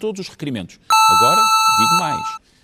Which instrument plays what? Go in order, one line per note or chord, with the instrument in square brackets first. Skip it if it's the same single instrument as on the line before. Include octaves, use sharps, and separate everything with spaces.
[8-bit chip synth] A5 E6